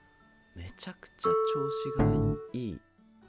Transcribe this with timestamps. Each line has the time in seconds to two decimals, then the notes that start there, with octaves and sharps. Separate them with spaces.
1.24 A4 C#6 E6
1.99 G#1 A2 D3